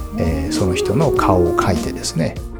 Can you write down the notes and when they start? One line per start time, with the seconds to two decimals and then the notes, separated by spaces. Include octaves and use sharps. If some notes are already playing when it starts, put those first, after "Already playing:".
0.12 G#3
0.17 A#3
0.31 C#4
0.46 D#4
0.60 F#4
0.76 G#4
0.84 F#4
0.91 G#4
1.05 F#4
1.20 D#4
1.35 F4
1.65 G#3
1.75 A#3
1.84 C4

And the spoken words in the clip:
えその人の顔を描いてですね